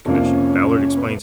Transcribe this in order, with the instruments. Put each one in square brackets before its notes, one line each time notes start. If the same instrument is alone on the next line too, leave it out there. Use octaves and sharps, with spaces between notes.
[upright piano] F2 C3 F3 A#3 [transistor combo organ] C#4
[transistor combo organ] D4
C#4
B3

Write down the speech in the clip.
Commission. Ballard explains